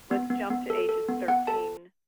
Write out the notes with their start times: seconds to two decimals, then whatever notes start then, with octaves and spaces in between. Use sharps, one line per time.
0.11 B3
0.30 B3
0.50 B3
0.70 A4
0.89 A4
1.09 B3
1.28 B3 F#5
1.47 A4 A5